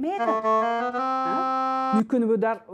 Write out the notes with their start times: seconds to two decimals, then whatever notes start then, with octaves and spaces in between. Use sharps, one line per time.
0.18 A#3
0.25 A3
0.43 A3
0.61 A#3
0.79 B3
0.93 B3
0.98 C4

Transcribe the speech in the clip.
meten? Nu kunnen we daar...